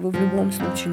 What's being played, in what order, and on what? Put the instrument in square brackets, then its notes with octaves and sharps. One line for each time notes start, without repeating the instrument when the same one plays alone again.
[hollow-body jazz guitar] G2 C3 G3 [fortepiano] F3
[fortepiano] F2 C4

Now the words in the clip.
вы в любом случае